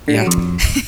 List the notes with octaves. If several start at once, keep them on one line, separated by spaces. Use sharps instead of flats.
D3
G3
F#3
F2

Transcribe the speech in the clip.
jah,